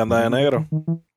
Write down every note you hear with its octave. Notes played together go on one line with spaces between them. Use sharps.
F#2
A2
C3
C#3
D#3
D#3
E3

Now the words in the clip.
anda de negro.